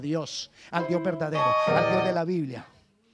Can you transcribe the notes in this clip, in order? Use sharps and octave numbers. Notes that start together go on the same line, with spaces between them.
E4 C5
D#5 G#5 A5 C#6
D#1 E2 A#4 D5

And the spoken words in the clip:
Dios, al Dios verdadero, al Dios de la Biblia.